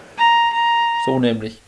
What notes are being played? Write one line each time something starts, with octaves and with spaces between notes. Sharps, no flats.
A#5
A#5